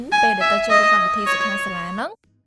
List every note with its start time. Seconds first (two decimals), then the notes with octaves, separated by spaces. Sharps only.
0.12 G#5
0.41 E5
0.70 D#5
1.27 C#5